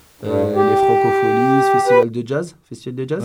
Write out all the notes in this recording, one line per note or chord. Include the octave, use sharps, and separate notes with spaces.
G2
G4
B4